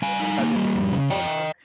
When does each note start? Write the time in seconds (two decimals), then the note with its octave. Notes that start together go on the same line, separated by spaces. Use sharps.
0.02 G3 F5 G#5
0.20 D#4
0.39 A#3
0.55 G3
0.74 F2
0.92 C#3
1.10 F2 D#5 G5